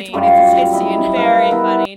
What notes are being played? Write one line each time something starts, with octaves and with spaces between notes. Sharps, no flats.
F#2 G3 F4 F5
E4 D#5
A#4 B4 F5
B3 E4 B4 A#5